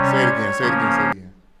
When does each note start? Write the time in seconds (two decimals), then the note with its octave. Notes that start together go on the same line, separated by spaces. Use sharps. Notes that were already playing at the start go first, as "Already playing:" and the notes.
Already playing: C3 G3 C#4 C#5
0.61 C#3 F3 A#3 C#4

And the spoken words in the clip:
Say it again. Say it again. Say it again.